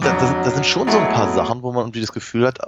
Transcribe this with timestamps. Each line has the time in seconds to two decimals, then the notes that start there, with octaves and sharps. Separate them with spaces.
0.02 F2 D3 F#3
0.87 F#3 G#3 A3 B3 E4 F#4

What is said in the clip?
Da, da, da sind schon so ein paar Sachen, wo man irgendwie das Gefühl hat,